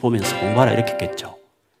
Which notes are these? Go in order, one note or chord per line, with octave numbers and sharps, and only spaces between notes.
G3 C4 F4